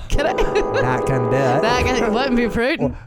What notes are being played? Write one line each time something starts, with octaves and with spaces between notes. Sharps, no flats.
G#1 A2 G4 G#4 B4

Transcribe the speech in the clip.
Can I? Not gonna do it. That guy wouldn't be prudent.